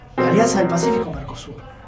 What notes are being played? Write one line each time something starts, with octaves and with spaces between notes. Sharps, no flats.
B2 C4
F#3
A#3